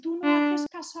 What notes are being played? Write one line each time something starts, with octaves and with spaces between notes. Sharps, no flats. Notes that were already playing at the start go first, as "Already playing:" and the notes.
D4